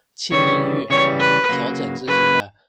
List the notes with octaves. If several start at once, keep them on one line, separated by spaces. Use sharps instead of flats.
C#3 E3 G3 C#5
C#3 E3 G3 C#5
B4
C#3 F#3 A#3
C#3 F#3 A#3 B4